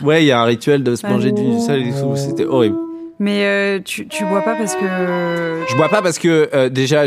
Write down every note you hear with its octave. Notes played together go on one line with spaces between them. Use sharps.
G#3
A#3
C#3
E4
D#4
F#4
B5
C5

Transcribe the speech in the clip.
ouais il y a un rituel de se Ouais. manger du sel et du sous c'était horrible. Mais euh, tu, tu bois pas parce que je bois pas parce que euh, déjà